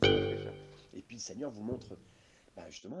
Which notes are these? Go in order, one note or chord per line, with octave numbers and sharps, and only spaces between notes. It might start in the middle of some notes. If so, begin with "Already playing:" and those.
G1 F#5 G5